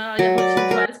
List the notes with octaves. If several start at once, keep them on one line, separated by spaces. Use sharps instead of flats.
F#3
D5
B4
A#4